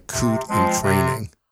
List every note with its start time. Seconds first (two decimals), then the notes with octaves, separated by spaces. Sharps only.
0.12 C3
0.47 F3 G#3 C4 F4
0.83 C3